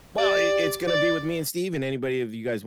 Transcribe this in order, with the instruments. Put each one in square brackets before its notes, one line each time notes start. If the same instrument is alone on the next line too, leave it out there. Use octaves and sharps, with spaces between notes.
[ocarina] G4 [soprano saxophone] D5
[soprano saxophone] D5